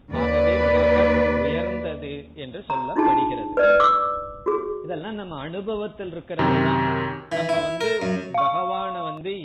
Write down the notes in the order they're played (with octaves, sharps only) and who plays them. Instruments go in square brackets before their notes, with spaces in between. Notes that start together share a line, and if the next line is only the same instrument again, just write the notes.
[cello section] D#2 B4 D5
[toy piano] A#5
D4 D#4 F4 G#4 A5
B4 D5
D6 E6
F#4 G#4
[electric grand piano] F#2 C3 D#3
[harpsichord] E3
E4
A#4
F#2
[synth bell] F5 C#6